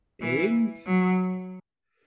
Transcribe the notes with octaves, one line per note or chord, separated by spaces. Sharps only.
E3
F#3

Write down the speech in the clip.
entweder